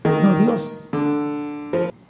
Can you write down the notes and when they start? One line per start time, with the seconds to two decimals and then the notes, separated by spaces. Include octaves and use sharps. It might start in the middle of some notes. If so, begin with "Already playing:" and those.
0.05 D#3
0.93 D3
1.73 F3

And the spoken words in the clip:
no Dios.